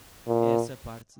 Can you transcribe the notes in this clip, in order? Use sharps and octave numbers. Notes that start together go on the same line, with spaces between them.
A#2